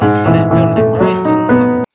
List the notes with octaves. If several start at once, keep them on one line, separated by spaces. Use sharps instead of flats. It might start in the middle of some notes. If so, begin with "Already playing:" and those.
G#2
E3
E3
A3
F#3
D#4
B3